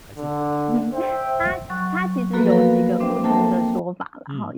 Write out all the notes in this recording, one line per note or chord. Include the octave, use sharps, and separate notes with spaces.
D3
C5 E5 G5
F#3 C#6 F#6
F3 A#3 B3 F#4 A4 B4
A#4 F5 A#6
C4 D4 C5 E5 G5
A#3 A4 A#4 C5 G5 A5